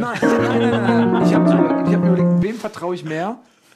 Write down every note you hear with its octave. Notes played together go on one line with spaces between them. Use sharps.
A#3 C#4 D#4
A#2
A#3
A#2
A#3
F#3
F4
F3 D4 E4
C#4 D#4
F3
D4 E4
C#4 D#4 F4
C#4
F3
F3
F3